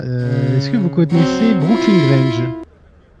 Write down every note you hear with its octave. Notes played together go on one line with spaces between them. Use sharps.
C#3
F#3 C4
E4 F4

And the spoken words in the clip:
Euh, Est-ce que vous connaissez Brooklyn Grange,